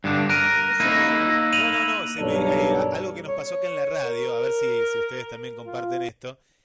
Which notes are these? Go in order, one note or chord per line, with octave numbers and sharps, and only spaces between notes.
G2 D3 D4
A#4 F#6 D7 D#7
A#3 D#4 E4 D#7
D#7 F7 F#7
B1 G2 A4 A#4 C#5 D5
C#5
A#4
F4